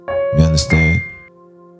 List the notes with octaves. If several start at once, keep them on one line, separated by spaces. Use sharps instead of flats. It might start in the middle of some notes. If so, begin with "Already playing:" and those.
C#5
C7